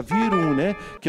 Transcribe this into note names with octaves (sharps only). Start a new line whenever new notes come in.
A4
G#4
D5
G#4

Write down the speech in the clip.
viram, né? Que